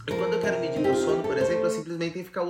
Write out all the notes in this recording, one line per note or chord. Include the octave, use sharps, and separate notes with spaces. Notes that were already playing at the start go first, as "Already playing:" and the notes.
F3 A#4
C3 A#4
C4 D#4
G4
F4
D2 G4
A4
A3 C5